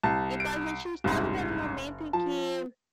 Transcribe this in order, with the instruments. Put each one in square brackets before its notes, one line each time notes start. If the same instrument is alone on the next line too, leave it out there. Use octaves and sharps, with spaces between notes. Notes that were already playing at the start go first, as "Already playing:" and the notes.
[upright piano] C2 [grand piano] A5
[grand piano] D7
[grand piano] F#1 [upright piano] C2 G#2
[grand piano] F3 [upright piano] A5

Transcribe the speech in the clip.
Então a gente está vivendo um momento em que